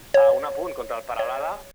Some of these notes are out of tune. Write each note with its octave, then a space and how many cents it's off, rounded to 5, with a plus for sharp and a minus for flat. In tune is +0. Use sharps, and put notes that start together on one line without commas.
C#5 -15
C#5 -5